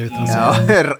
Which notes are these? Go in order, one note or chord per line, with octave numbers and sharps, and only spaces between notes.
A#2 F3 G#3 G#5
A#2 F3 G#3 C#5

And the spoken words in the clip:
utan att Ja,